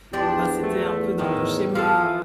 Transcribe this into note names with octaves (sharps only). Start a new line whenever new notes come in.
E2 F3 B3 D4 G4
A3
A2 D#3
F3 G#4 A4 F5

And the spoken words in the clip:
Enfin, c'était un peu dans le schéma euh,